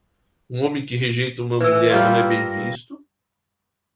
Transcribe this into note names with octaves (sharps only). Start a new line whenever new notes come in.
E3 B4 E6
G3 A#3 F4
A#6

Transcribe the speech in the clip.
Um homem que rejeita uma mulher não é bem visto.